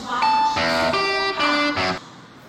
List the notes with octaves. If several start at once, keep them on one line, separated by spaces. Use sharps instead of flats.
A5
E2
G4
D4
F#2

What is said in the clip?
válidos que serão contados.